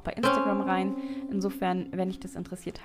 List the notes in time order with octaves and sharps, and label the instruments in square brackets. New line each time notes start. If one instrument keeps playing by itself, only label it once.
[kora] C4 C#4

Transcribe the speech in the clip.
bei Instagram rein. Insofern, wenn dich das interessiert,